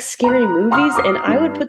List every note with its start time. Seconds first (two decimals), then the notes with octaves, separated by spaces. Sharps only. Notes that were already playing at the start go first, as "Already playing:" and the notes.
0.24 A#5 B5 F#6
0.71 F#5 A#5 C6 D#6 F6
0.95 A#5 D6 D#6 C7
1.27 G2